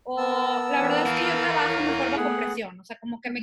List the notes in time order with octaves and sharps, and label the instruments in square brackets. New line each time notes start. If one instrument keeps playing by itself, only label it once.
[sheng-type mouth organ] B3 A5 E6 [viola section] A#4
[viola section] E3 A#4 [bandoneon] C4 D4
[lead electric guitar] E4 F#5 [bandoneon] F5 A#5
[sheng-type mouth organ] C#5
[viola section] A3 B3 [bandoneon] G#4 F#5 [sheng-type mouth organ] G5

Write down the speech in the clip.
O la verdad es que yo trabajo mejor bajo presión, o sea, como que me